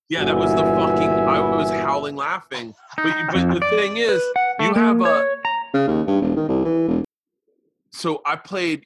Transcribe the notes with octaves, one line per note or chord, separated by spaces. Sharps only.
G1 A#2 E3 F#4 E5 G#5
D#4
F2
D5
B4
F#5
A3
A#3
C#5
A#5
C#3
D#2
G2
E1
D#3
C2
E3
E1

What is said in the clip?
Yeah, that was the fucking. I was howling laughing. But you, but the thing is, you have a. So I played.